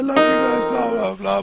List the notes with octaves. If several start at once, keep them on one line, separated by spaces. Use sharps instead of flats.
F2 C4 D#4 A#4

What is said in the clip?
love you guys, blah blah blah,"